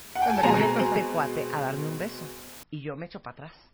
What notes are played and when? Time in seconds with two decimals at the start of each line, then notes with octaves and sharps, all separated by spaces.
0.15 F#5
0.22 G5
0.30 G#5
0.37 A5
0.43 B2 G#3 C4 G#5 A#5